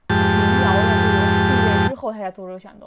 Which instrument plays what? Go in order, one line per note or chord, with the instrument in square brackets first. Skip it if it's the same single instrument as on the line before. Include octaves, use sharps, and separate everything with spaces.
[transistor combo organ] F2 G#2 G4 A5